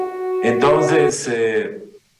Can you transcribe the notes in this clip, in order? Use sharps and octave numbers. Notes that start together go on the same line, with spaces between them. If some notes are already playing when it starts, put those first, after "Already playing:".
Already playing: F#4
F#4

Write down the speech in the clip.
Entonces, eh,